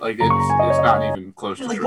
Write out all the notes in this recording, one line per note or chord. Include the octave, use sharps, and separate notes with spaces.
F#2 C#3 A#3 A#5
C#6
A#5
G#5
D#5
C#5
D#5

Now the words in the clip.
Like it's it's not even close to Like, true.